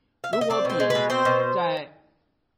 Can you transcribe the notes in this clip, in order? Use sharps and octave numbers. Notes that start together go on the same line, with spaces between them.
F5
E5
D#5
C4 D5
B2 C5
G#3
B2 B4
C4 C5
B2